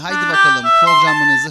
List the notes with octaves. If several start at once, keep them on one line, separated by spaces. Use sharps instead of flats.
D4
G4
E5
C6
A5